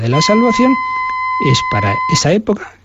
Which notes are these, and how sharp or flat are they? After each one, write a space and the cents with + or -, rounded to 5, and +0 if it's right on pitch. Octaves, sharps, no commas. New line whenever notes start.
C6 -40